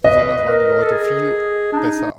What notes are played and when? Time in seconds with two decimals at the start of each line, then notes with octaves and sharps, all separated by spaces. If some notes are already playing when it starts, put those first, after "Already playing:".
0.04 B4 D#5
0.38 B4
0.48 A#4
0.83 A4
0.92 G#4
1.73 D4
1.79 D#4